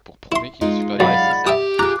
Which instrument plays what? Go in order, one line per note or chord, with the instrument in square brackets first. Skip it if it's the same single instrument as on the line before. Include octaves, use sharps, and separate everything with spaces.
[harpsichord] E4 C6
[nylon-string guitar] G#3 D#4 F4
[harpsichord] F#2 [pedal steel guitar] D5 F#5 B5 [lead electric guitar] F5
[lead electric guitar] G4 [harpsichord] E5 G5 D#6
[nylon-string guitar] F4 G#4 [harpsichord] A#5 [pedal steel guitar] D6 F#6